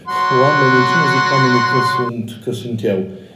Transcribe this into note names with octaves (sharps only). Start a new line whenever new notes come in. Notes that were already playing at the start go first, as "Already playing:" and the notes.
F#3 F#5 C6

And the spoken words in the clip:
oamenii, cine zic oamenii că sunt, că sunt eu.